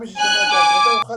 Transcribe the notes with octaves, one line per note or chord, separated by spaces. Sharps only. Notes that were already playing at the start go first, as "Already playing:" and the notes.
G#5 F#6
G#5 D6